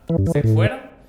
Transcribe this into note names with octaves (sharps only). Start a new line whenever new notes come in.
E3
G2
E3
D3
A2